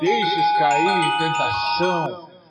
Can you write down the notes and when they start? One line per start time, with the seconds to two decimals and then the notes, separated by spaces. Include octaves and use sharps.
0.06 G#5 C#7
0.22 F#6
0.38 G#5
0.55 F#6
0.71 A#5 D#7
0.86 D#6 F#6
1.02 A#5 F#7
1.19 D#6 F#6
1.34 A#5 D#7
1.50 C#6 F#6
1.66 A#5
1.83 C#6 F#6